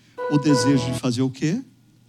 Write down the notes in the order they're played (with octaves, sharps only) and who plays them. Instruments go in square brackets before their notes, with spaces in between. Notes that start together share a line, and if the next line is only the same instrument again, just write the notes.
[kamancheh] B4
[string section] E2 B2 G#3 C#4 E4 [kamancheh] B4